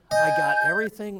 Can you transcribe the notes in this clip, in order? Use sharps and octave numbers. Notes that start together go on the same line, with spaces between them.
D#5 G#5 G6